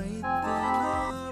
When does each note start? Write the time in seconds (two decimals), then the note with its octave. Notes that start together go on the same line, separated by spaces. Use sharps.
0.23 C4 G#5
0.42 D#4 G4 A5
0.62 C4 B5
0.82 D#4 G4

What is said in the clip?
इतना